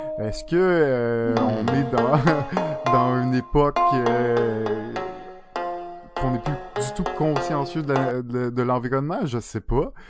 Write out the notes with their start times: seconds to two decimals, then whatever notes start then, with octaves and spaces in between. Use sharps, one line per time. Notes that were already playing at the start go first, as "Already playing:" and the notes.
Already playing: D#4
1.37 B3
1.68 A#3
1.98 A#3
2.27 C#4
2.57 D#4
2.86 F4
3.76 F4
4.06 A#3
4.37 G#3
4.66 G#3
4.96 F#3
5.56 F3
6.16 F3
6.46 F#3
6.76 G#3
7.06 F#3
7.36 F3
7.96 F3